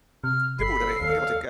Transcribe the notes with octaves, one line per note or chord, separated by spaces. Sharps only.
C3 F6
G1 A4 B5 C7
D#2 F5